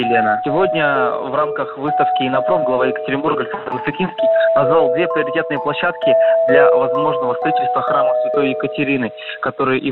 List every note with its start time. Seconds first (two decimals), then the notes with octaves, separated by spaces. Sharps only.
0.03 F#5
0.49 D#5
0.96 A4
1.41 A4
1.88 F#5
2.34 D#5
2.80 A4
3.26 A4
3.72 A5
4.19 E5
4.64 B4
5.10 C6
5.57 A5
6.03 E5
6.49 B4
6.95 C6
7.42 F#5
7.88 D#5
8.34 A4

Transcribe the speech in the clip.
Елена. Сегодня в рамках выставки «Инопром» глава Екатеринбурга Александр Высокинский назвал две приоритетные площадки для возможного строительства храма Святой Екатерины, которые и